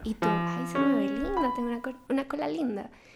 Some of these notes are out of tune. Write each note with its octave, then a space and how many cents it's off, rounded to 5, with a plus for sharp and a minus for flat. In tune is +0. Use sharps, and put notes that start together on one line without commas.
F3 -40
C#4 +0
B5 +10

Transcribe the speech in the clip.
Y tú, ay, se me ve linda, tengo una, una cola linda.